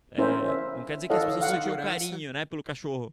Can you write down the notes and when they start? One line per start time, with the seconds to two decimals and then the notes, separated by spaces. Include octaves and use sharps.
0.18 C#4 E4 A#4 C5 E5 G#5
0.48 E5
1.10 E4 A4 C#5 D#5 F5 F#5
1.41 F5 F#5